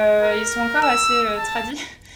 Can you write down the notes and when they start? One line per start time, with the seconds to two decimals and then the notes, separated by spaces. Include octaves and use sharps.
0.22 A#4
0.82 E6
1.37 A5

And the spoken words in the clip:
ils sont encore assez tradis.